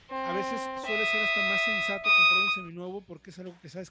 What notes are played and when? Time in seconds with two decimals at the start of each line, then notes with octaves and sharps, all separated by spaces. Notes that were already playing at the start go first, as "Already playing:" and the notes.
0.10 C4
0.86 E5 D#6
2.05 D#6